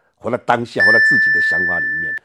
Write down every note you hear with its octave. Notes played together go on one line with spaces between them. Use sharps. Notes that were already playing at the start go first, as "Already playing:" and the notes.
A6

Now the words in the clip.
活在当下，活在自己的想法里面。